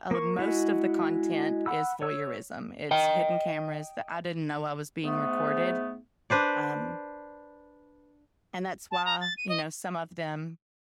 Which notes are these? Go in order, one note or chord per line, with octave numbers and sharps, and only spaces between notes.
A#3 C#6
G#3 E4 F#4
F#5 B5 E6
C#5 E6
D#5 G5
G#2 A3 B3
D4 B4 C5 D5
A5
A#5
A6
D#7
D#5